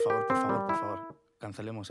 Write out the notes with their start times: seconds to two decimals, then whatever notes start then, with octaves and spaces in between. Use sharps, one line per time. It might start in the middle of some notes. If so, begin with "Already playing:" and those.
Already playing: A#4
0.10 G4
0.30 C4
0.49 G3
0.69 E4